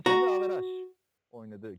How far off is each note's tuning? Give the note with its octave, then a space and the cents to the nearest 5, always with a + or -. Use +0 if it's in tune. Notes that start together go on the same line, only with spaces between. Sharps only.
F#4 +0 A#5 +0